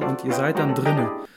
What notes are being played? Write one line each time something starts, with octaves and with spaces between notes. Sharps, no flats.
F4 F#4 A4 C5 D5
B3 C#4 F4 B4 D#5 G5
G#3 F#4 G4 C5 G5 A#5
C#4 A4
D4 G4 D#5 G5 A#5
E4 G4 G#4 D5